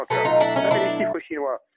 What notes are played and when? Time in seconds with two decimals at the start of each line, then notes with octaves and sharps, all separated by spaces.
0.10 B2 F#3 A3 A4 B4
0.25 D#4 F4
0.40 D4 E4
0.56 C#4 D#4
0.71 D4 E4